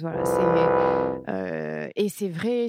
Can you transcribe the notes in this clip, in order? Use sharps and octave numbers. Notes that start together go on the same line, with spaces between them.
C2 F2 B4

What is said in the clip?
Voilà. C'est euh, et c'est vrai.